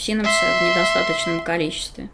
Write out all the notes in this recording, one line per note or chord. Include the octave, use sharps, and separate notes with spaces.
E5 C6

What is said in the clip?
синапсы в недостаточном количестве.